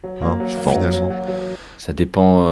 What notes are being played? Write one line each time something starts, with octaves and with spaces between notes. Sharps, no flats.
F#3
A#3
F#3
A#3
F#3
F#3
F#3
F#3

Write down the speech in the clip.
Hein, Je pense. finalement, Ça dépend.